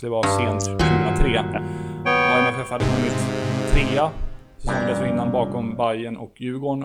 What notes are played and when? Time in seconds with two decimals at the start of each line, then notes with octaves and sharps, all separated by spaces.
0.23 G2
0.79 F#2 A#2 D#3 F#3
2.06 B3 C#5 G5
2.80 G#2 C3
4.67 F1 G2 A#2 F3 C#4 D4 A#4 D5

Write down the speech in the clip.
Det var sent 2003. Och MFF hade kommit trea säsongen dessförinnan bakom Bayern och Djurgården.